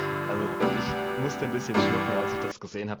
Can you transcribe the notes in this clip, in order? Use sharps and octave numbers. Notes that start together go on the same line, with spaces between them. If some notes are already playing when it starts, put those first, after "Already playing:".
Already playing: G1 G2 D3 F3
D2 C3 G3 B3 D4
A1 G2 E3 G3 D4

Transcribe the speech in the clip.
Also wow. ich musste ein bisschen schlucken, als ich das gesehen habe.